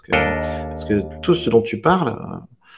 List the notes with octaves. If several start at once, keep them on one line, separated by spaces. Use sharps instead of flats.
D#2 D4 A4 A#4 D#5